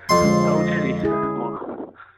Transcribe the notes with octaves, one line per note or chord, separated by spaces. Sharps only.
F2 C6
D3 G#3 C#4
D#5
E4 G#4
C#4